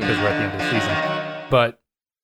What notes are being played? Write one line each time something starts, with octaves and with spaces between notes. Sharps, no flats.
D3 F3
B2 D#3
D3
D3 F3
D#3 F#3
B2 D#3
D#3 F#3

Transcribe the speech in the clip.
because we're at the end of the season. But